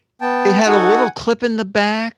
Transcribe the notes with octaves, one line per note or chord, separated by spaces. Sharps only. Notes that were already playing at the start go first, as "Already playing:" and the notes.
B3 G5 A5
D#4 F#4 A4 F#5 G#5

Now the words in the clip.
It had a little clip in the back.